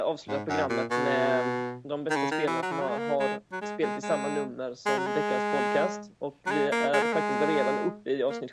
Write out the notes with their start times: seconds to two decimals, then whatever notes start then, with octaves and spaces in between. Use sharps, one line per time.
0.29 G#2
0.49 F#2
0.70 A#2
0.91 B2
2.10 D#3
2.16 C#3
2.32 D#3
2.47 E3
2.63 F#3
2.72 E3
2.81 F#3
2.89 G#3
2.99 A#3
3.20 G#3
3.52 F#3
3.61 G#3
3.82 G#3
4.03 G#3
4.86 G#3
4.98 F#3
5.07 G#3
6.47 F#3
6.52 G#3
6.72 A#3
6.94 G#3
7.03 A#3
7.13 G#3
8.29 A#3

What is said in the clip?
avsluta programmet med de bästa spelarna som har, har spelat i samma nummer som veckans podcast. Och vi är faktiskt redan uppe i avsnitt